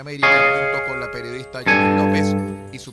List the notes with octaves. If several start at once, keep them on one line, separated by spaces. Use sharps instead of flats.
G#4 C#5 D#5 F5
G2 A4 G#5